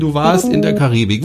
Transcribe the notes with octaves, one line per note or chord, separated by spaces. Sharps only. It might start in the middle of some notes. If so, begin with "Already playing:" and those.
A3
F#4
B3
G#3